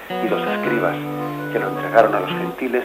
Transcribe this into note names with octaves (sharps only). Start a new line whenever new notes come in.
F#3 B3
F3 B3
G#3 F4
D3 B4
B3
B3
F4
B4
B3
C#5
F#4
A4
F3 B3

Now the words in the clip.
y los escribas, que lo entregaron a los gentiles